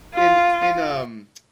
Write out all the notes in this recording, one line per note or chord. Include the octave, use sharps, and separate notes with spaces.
F4